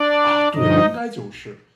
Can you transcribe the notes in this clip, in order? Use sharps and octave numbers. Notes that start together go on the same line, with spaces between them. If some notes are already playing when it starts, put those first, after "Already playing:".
Already playing: D4 D5
G2 D3 F3 D#4 D#5